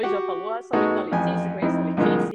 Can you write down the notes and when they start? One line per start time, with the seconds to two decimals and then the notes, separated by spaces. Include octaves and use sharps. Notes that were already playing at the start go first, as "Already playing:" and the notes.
0.03 F#4 G4 F#5
0.73 G#2 G#3 A3 B3 D#4 F#4
1.12 A1 F2 G#5
1.62 F2 C4 D#4 E4
1.97 C2 F2 D3 F3 G#3 A#3